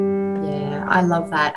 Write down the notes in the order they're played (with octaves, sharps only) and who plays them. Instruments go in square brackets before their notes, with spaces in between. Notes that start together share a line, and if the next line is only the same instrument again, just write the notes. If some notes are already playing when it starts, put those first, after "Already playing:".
Already playing: [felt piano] G3